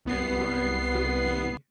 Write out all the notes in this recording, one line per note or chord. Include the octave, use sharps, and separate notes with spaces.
C2 B3 C7